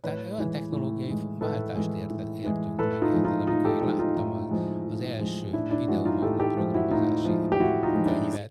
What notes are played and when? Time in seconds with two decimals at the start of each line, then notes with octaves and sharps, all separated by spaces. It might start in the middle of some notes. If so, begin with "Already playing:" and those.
0.04 A2 B4 C#5
0.38 E3 G#3
0.72 A2
1.06 E3 G#3
1.41 A2 A4 B4
1.75 E3 G#3
2.10 A2
2.44 E3 G#3
2.79 A2 A4 B4
3.02 D#4 F4
3.13 F3 G#3
3.25 D#4 F4
3.47 A2 D#4 F4
3.65 G4 A4
3.81 F3 G#3 F4 G4
3.99 D#4 F4
4.16 A2 D#4 F4
4.51 F3 G#3
4.85 A2
5.19 F3 G#3
5.53 A2 D4 E4
5.71 D4 E4
5.88 F3 G#3 E4 F#4
6.05 D#4 F4
6.22 A2 G4 A4
6.40 G4 A4
6.57 F3 G#3
6.74 E4 F#4
6.91 A2 D#4 F4
7.25 F3 G#3
7.52 G4
7.60 A2 E4 F#4
7.83 D#4 F4
7.94 F3 G#3
8.06 D4 E4